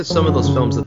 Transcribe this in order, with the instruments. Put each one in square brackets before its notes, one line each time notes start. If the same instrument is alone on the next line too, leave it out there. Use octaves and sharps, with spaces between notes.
[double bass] F#2 [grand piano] F3
[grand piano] D3
C#3